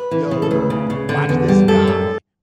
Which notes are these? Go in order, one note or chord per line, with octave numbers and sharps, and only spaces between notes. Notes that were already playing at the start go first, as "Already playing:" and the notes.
Already playing: B4
E3
C#3
A4
D2 B4
C#3
C#3
D3
E2
G3
F#2 A4
F#2